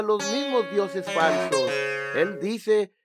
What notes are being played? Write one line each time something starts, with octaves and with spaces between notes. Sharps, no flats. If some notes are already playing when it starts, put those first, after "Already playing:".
C#4
G3
F2
C5
C#3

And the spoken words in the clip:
los mismos dioses falsos. Él dice